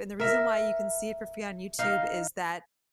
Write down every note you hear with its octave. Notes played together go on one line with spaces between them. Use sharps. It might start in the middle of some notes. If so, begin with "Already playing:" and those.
A#4 E5
D#4 F5